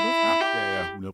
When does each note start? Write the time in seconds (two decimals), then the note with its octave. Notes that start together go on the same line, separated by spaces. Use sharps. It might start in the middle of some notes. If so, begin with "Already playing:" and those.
Already playing: E4
0.41 G4